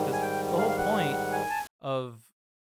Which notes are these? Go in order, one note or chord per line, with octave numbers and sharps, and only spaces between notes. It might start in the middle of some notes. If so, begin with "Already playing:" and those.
Already playing: G#2 D#3 G3
G#5
G5
F5
F5
F#5
G#5
A5